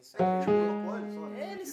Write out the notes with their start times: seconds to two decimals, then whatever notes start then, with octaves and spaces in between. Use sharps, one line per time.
0.19 F#3 F#4
0.47 G#3 G#4